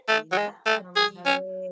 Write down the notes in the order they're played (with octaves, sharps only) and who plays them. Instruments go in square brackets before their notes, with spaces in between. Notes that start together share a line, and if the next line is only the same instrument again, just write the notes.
[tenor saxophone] A3
F#3
G#3
A3
G#4
C#4